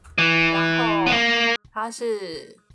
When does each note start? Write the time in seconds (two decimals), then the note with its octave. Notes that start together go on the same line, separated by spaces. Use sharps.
0.18 E3
1.07 B3
1.12 A#3